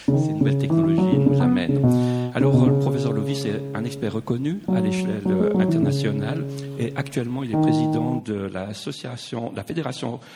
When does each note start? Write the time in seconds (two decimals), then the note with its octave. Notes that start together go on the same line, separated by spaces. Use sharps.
0.08 C#3
0.13 D#3
0.41 C#3
0.70 E3
0.84 E3
0.98 F#3
1.12 C#3
1.26 C#3
1.40 B3
1.69 C#3
1.83 B2
2.41 C#3
2.54 B2
2.66 C#3
4.68 F#3
5.25 F#3
5.40 G#3
5.54 F#3
5.68 E3
5.82 C#3
7.53 D#3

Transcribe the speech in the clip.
ces nouvelles technologies nous amènent. Alors le professeur Lovis est un expert reconnu à l'échelle euh, internationale et actuellement il est président de l'association, la Fédération